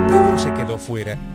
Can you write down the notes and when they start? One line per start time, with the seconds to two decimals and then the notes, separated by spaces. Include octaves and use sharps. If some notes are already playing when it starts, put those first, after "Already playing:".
Already playing: F#2 F#3 A3
0.12 G4